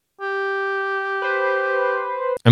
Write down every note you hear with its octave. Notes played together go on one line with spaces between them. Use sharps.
G4
B4 C5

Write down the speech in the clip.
I